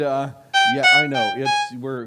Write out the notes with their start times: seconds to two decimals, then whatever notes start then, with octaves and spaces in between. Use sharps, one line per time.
0.54 G5
0.83 F#5
1.14 G5
1.45 G#5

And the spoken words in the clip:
uh, yeah, I know it's we're